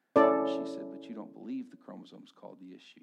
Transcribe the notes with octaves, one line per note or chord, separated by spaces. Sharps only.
C#4 E4 A4 D5